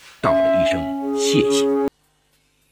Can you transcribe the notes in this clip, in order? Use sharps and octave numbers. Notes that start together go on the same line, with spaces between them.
C#4 E5
C#4
G#4
C#4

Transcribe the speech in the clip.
道了一声谢谢。